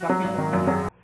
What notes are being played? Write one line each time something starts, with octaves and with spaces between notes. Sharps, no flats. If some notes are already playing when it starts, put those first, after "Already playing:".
Already playing: F#4
F#3
G#1
D#3
F#2
F#3 G#4